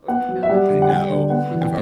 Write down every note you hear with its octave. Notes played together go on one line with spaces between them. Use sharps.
B3 F#5
F#3
E5
G3 F#5
D3
F#5
G3 G5
D3
B3 F#5
E3
G5